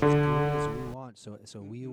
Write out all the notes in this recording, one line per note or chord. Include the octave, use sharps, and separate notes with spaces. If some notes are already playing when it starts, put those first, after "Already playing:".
D3